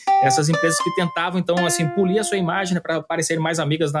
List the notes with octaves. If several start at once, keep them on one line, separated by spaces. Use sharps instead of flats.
G4
D5
C6
F4